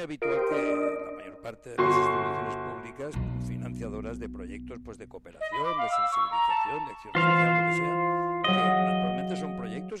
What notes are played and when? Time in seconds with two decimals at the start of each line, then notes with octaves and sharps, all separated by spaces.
0.22 F4 A#4 D#5 D7
0.36 G4 C5
0.50 D4 D#5
1.78 G1 F#4 C6 C#6 C7
3.13 B1 B2
5.41 D#5
5.52 B5
5.65 D6
5.78 F5
5.92 E6
6.12 C#6
6.32 A#5
6.49 A5
7.15 E3 F4 C5 F5
8.44 F#3 G#4 D#5 F5